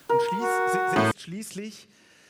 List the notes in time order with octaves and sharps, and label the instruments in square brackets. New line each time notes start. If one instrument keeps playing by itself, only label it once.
[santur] A#4
[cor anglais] F#4
[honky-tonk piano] A2